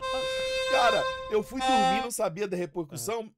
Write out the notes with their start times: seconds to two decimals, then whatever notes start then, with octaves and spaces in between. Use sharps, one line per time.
0.02 C5
1.60 C4